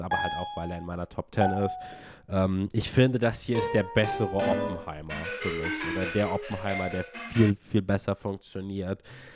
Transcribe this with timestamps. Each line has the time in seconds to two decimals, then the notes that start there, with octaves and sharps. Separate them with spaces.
0.11 G#5
1.41 F#5
3.55 A#4
4.04 G4
4.39 G#2 B3 D4
5.10 G#3
5.23 B4
5.41 G#4
5.63 D#4
5.80 E4
6.01 B4
6.17 G#4
6.42 C#5
6.68 F5
6.90 B4
7.14 A#3
7.35 G#3